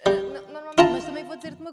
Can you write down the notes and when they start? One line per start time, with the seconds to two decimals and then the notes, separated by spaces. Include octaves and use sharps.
0.06 G3
0.78 E4 F4 A5 A#5